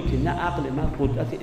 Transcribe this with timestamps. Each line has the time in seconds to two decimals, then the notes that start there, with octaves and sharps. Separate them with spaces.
0.05 B1
0.45 C2
1.03 A#2 D#3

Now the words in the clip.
که نه عقل من قدرت